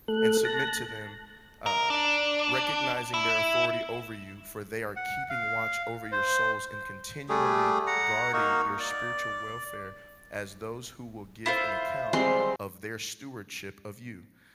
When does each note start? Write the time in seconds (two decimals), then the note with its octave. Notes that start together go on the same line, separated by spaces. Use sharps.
0.08 A3 A4 F#6
0.45 A5 F#6 A#6
1.66 A#4
1.90 D4
3.14 E4
4.96 F#5
5.30 F5
6.12 C5
7.29 G3 A3 G#4
7.87 F#5 A#5
8.33 A#3 D#4 F#4
8.80 D5
11.46 E4 F4 C5
12.13 G3 G#3 C4 C6